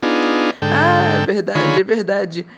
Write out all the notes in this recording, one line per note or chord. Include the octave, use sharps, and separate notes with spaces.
B3 D4 D#4 F4 G#4
G#2 D3 A4 G5
D3 D#3 F4 G#4 C#5 B5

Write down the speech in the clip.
Ah, é verdade, é verdade.